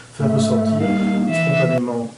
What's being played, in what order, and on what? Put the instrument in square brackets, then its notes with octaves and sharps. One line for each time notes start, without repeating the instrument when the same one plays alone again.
[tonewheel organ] G#2 A3 E5
[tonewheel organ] G3 A#3 D#4 [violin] F5
[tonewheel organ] E3 [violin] E5